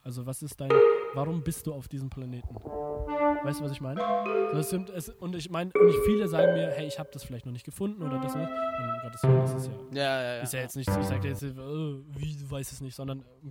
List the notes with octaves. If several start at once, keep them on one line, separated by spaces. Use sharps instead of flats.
G#4 A#4
D3
D4
G#3 B4 E5 F5 C6 C#6
G4 A4
G#4
C#5
C4
E5
C3
G2